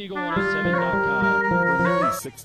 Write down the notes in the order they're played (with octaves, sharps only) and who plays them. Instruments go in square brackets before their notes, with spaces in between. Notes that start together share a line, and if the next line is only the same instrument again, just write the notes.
[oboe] D4
E4
[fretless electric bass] G3 [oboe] F4
[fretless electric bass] F3
[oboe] C#5
A#4
[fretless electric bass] G3
[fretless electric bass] G3 [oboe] A#4
[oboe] A#4
[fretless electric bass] F3
[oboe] A#4
[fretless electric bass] F3
[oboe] C#5
E5